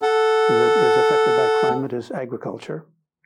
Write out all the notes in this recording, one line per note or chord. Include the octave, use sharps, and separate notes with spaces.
A4 F#5